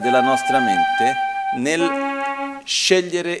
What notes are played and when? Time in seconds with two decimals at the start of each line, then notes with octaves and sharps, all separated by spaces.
0.01 G5
1.77 C#4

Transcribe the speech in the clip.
della nostra mente nel scegliere